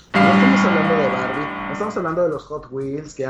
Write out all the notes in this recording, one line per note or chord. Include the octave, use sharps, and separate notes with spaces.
A1 G2 G3 F5 C7